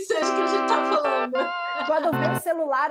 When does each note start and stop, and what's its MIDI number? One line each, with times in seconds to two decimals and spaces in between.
0.22 0.96 60
0.22 0.96 64
0.22 0.96 67
0.22 0.96 74
1.05 1.25 67
1.05 1.25 69
1.05 1.25 74
1.05 1.25 76
1.35 1.88 77
1.35 1.88 84
2.13 2.38 48
2.13 2.38 57
2.13 2.38 66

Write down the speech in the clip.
seja que a gente está falando. Quando veio o celular,